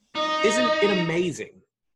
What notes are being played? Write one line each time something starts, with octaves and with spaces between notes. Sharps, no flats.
D#4 D#5